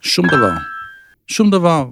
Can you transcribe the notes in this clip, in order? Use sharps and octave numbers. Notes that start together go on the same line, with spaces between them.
E6 G6 G#6